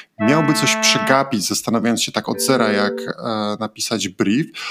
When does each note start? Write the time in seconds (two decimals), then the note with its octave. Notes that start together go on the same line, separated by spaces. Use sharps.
0.20 A3 E5
2.33 A#3 G4 A4 B4